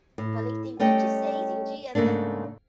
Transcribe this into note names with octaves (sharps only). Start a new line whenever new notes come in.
A2
G3 A3 C#4 D#5 G5
G#2 C#3 A3 A#3 D4